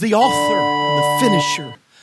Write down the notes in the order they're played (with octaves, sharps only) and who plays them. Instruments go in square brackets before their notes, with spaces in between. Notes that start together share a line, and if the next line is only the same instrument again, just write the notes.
[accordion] D3 [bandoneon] B5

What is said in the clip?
the author and the finisher